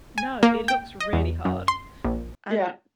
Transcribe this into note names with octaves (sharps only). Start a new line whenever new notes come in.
G#5
A#3
G5
D#5
E2
F#2
C6
A#1